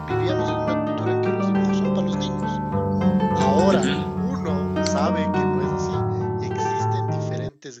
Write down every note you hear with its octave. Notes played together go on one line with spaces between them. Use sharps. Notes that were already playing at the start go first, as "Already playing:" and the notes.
Already playing: D#2 A3
A2 F#4
D#4
A3
D#4
A3 D4
D#4
A2
F#4
G3 G4
D5
D2 G4
G4
D3 C5
D2
A3
G2
F#3 C5
A4
G2
G4
A3 F#4
F#2
F#3
F#2
G3 D#4
A#3
D3 F#4
D#2
A2
A3
A3 G4
A4
G4
A2
D#3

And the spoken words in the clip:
vivíamos en una cultura en que los dibujos son para los niños. Ahora, uno sabe que no es así. Existen diferentes